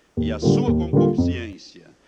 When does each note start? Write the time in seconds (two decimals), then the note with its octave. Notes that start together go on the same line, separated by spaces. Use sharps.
0.17 D#2
0.42 D3 G3 A#3 F4
0.67 D#2
0.93 D3 G3 A#3 F4
1.18 F2